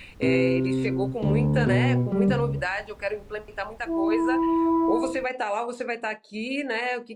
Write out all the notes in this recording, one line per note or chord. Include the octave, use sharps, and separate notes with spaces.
C3
D2
B2
G3
C#2
E4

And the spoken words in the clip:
é, ele chegou com muita, né, com muita novidade, eu quero implementar muita coisa, ou você vai estar tá lá, ou você vai estar tá aqui, né, o que,